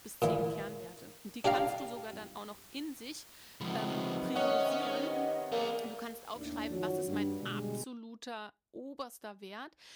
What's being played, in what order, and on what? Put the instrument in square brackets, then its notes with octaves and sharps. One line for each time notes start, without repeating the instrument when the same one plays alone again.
[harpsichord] A#2 E3
D4 G4 D5 F5 A#5
[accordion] C3 D#3 B3 [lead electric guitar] F3 G#3 [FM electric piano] B5
[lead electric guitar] C#4 [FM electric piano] C#5 D#5 F#5
[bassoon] A#3 [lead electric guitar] G#4 D5
[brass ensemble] D#2 A2 D4
F#2 D#3 F3 C#4 F#4
G2
B2 D3 G3 G#3